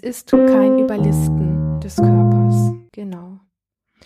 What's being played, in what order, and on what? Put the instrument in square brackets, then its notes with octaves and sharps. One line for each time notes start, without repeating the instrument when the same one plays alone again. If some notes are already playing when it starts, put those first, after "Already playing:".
[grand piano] C4
D#2
[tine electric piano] A#2 G#3 [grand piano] F4